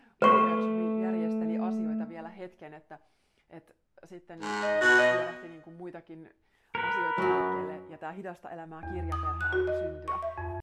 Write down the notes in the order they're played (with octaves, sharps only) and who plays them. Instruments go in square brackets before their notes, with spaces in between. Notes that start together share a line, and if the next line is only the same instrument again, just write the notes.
[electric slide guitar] A3 [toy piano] B4 C#6
[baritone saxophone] G#2
[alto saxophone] D#5
[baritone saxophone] B2 [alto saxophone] F#4
[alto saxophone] D#5
[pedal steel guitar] A#4 B4
[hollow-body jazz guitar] F#2 F#3
[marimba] E2
D#6
F#6
F#4
D#5
C#6
E5
F2